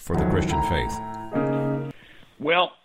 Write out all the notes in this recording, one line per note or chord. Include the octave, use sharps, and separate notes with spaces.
G#1 D2 A2 D#3 F3 F#3
A2 E4 G5 A#5
C#3 A#3 D#4 G#4